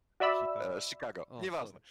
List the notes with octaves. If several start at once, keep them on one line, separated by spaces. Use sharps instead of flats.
F#4 D5 E5 B5 E6